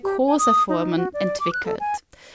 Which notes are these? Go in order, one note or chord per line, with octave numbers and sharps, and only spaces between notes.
G4
G#5
D#6
D#4
F#4
D5
D6
F#6
A4
G#5